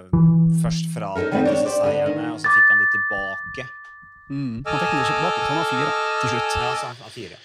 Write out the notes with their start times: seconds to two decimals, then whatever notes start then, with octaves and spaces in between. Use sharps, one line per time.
0.13 E3
1.15 C#4 D#4 E4 A4 A#4
1.32 D#3 G3 A3 B3 C4
1.45 D4 C#5
1.65 G4 C5 D5
1.83 D3 B3 D4
2.06 D#3
2.44 D6 A6
4.66 A4 D#5 G#5 D6 E6 F6